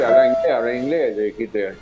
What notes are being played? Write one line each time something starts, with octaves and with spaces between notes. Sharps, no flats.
E5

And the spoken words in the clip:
habla inglés, habla inglés, dijiste.